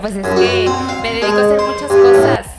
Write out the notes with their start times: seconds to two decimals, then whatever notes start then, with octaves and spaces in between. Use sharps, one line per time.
0.24 F#2
0.36 F#4
0.66 C4
0.89 F5
1.22 G#3
1.59 C5
1.90 G2
2.14 A2